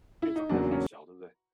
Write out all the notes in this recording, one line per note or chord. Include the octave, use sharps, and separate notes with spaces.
E4
D#4
E2 C#3 F#3 A#3 D4
C#4